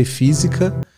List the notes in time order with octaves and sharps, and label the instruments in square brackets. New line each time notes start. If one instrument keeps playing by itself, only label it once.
[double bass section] F2 C3 E3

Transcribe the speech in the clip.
e física.